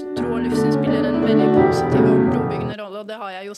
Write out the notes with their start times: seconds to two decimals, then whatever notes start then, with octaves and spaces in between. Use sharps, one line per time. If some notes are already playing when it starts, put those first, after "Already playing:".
Already playing: D4 F#4
0.16 E2
0.52 D3 A3
0.72 C#4
0.86 E2 D4
1.04 D4
1.14 E4
1.21 D3 A3 D4
1.39 D4 F#4
1.56 E1 E4 G4
1.92 E2 C#3 F#3 A3
2.27 E1